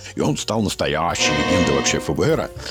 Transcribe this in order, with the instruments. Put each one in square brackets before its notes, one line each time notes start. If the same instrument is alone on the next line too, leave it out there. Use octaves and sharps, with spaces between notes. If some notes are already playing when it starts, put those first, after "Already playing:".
[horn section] A#2 B3 [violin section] D#4 F#4 C5